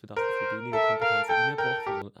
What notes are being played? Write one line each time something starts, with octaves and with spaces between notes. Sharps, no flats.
A#4 C5
A4 E5
A#4 F5
A4 G5
A#4 G5
G4